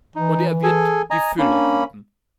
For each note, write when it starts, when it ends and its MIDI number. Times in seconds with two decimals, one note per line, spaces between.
0.16 1.07 52
0.16 0.45 63
0.63 1.02 68
0.63 1.02 69
0.63 1.02 80
1.10 1.32 75
1.10 1.32 80
1.10 1.32 82
1.39 1.84 58
1.39 1.84 61
1.39 1.80 62
1.39 1.84 83